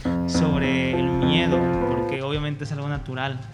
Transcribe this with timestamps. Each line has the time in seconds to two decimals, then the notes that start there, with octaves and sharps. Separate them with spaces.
0.05 F2
0.34 F2
0.64 F2
0.93 F3
1.23 F2
1.52 F3
1.81 B3